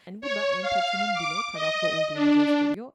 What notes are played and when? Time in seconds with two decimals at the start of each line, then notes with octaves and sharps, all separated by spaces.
0.21 C#5
0.62 F5
1.14 D6
1.54 D#5
2.14 D4